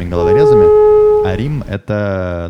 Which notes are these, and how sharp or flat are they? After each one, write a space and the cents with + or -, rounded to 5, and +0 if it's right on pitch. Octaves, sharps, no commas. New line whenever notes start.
G#4 +30